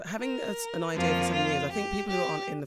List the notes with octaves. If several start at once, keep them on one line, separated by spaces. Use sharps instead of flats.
A#4
F2 F3 A#3 F4
F4
G4
G4